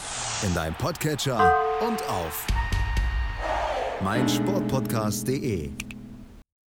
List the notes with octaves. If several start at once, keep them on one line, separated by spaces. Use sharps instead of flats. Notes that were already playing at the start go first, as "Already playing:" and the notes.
A4 F5 F#5 C6 D#6 G6
A#5
B2 G#3 A3 D4 D#4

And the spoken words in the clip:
In deinem Podcatcher und auf mein Sportpodcast.de.